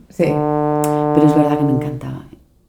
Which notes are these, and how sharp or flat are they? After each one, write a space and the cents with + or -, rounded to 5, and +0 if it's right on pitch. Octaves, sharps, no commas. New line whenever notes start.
D3 +30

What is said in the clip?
Sí. Pero es verdad que me encantaba.